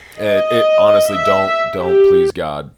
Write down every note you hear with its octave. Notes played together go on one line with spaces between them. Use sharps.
D#5
E5
G4